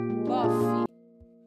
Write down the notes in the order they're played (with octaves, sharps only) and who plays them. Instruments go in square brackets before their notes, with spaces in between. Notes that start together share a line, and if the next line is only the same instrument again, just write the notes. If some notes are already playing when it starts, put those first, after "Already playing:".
Already playing: [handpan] A#2 G4
G#3
D4
A#2 F4 G#4
A#2 F4 G#4